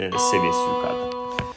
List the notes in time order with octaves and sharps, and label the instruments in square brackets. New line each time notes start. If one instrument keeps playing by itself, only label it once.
[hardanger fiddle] B3 [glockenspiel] B5 C#6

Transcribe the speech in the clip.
seviyesi yukarıda.